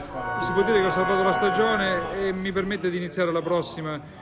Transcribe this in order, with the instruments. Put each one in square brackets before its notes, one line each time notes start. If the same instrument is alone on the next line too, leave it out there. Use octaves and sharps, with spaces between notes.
[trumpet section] A#4 C5 C#5 F#5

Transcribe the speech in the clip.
si può dire che ho salvato la stagione e mi permette di iniziare la prossima